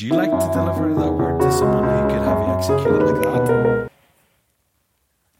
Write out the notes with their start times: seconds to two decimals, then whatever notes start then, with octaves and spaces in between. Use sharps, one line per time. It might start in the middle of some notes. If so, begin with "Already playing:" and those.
0.11 D#3 E4
0.32 F#2
0.55 F#2
0.76 D#3
0.97 E2
1.19 E2
1.39 C#3 F#4
1.61 C#2
1.83 C#2
2.05 C#3
2.26 F#2
2.47 F#2
2.69 C#3 G#4
2.85 D#2 A#4
3.00 B4
3.11 D#2
3.17 B4
3.33 B2 B4
3.49 C#2 A#4
3.65 A#4